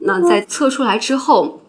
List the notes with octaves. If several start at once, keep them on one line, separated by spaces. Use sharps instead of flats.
F4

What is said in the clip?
那在测出来之后。